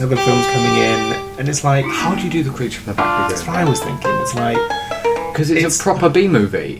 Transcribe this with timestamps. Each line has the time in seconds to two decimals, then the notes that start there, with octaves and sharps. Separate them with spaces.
0.16 G4 D6
1.82 D4 E4 F#4
1.98 F#3 A#3 D4
2.15 G5
2.98 D4 F4
3.54 C4
3.66 A4
3.82 E4
4.04 C5
4.37 G#3
4.55 A#4
4.70 G#5
4.91 E5
5.04 A#4
5.16 E3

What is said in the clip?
other films coming in. And it's like, How do you do the creature from the Black Lagoon? that's what I was thinking. It's like, Because it's, It's- a proper B movie.